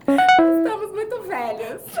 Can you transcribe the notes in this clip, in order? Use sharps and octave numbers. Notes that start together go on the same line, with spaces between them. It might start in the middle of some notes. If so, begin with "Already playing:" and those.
C#4
F#5
F#5
E4